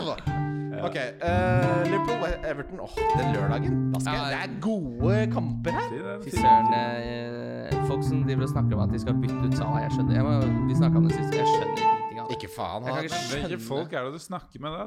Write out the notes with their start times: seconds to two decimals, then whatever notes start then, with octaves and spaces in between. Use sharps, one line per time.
0.27 D3 G4
1.28 G2
1.36 A2
1.45 A#2
1.53 C3
1.62 D3 E4
1.85 E4
2.08 F4
2.97 A4
3.09 G4
3.15 D3
3.22 F4
3.31 D3 G4
3.48 D3
3.65 C3
5.00 A#2
5.68 A#4
6.36 A2 A4
7.71 D3 G4
7.88 D3
8.05 C3
8.22 C3
8.38 D3
8.55 A#2
8.72 G2
8.89 A2
9.07 C3
9.23 C3
9.29 D4
9.40 C3
9.52 D4
9.58 D3
9.74 D3
9.91 C3
10.07 A#2
10.24 A#2
10.41 A#2 E4
10.59 C3
10.75 E3
10.93 E3
11.09 D3 G4
11.32 A4
11.54 A#4
11.77 A4
13.12 F4
13.29 F4